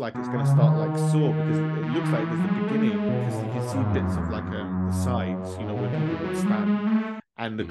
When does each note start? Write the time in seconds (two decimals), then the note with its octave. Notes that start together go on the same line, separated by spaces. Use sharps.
0.14 B2
0.36 C#3
0.57 D#3
1.82 D#3
1.93 E3
2.03 D#3
2.14 E3
2.39 F#3
2.46 G#3
2.67 A3
2.88 G#3
3.09 B2
3.29 A2
3.51 B2
3.72 G#2
3.92 F#2
4.14 E2
4.34 F#2
5.62 G#2
5.76 B2
5.93 D#3
6.08 E3
6.24 F#3
6.46 G#3
6.66 G#3
6.87 A3